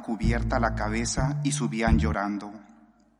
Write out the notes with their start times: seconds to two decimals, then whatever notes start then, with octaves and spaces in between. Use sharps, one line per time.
0.23 A1 A#2
1.18 D3
1.87 D#2 G#3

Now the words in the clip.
cubierta la cabeza y subían llorando.